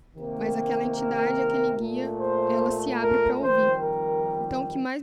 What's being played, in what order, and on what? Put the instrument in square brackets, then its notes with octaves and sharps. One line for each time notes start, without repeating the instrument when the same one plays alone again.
[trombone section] C3 D#3 A#3
A#4
A#2 A3
C5
A#4
F2 D#3 G3 C5
A#4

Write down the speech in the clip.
Mas aquela entidade, aquele guia, ela se abre para ouvir. Então, o que mais